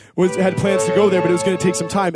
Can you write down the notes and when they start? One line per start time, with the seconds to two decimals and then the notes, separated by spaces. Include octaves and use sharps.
0.19 A2 F#3 B3 G4 B4
0.64 A4 C#5
1.10 A4 C#5
1.55 A4 C#5